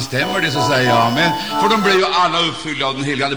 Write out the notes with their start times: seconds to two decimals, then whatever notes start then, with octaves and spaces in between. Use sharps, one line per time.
0.20 G#2 F#3 B3 F#6
0.52 D3 F#3 B3 E4
0.84 D3 F#3 B3 E4
1.16 D3 A3 D4
1.48 D3 A3 D4 E6
1.59 D6
1.70 E6
1.80 E3 B3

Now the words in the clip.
Stämmer det, så säger jag amen. För de blev ju alla uppfyllda av den helige Ande.